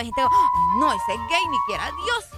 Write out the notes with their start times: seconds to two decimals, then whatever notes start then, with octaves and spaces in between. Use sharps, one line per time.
0.12 B5
0.42 C6
0.51 B5
0.71 C6
0.90 A#5
1.29 B5
1.48 C#6
1.68 D6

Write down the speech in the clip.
Hay gente que, ay, no, ese es gay, ni quiera Dios.